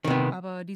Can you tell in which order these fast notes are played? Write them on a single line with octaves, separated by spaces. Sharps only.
D#3 C3 B3